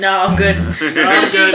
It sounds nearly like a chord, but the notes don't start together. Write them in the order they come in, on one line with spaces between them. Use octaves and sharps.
F3 F#3 E2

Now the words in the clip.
No, I'm good." I'm She's good.